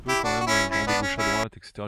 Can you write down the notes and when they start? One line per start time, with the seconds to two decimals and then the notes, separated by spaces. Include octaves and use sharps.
0.08 E4 G4
0.24 D4 F#4
0.40 F#4
0.47 C#4 E4
0.71 C#4 E4
0.87 B3 D4
1.02 C#4
1.18 C#4 E4